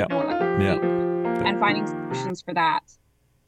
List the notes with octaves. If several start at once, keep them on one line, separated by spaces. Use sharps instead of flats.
C#4
D#4
F4
F3 G4
F3
A#3
D#3
C3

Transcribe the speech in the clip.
have no electricity. Yeah. And finding solutions for that.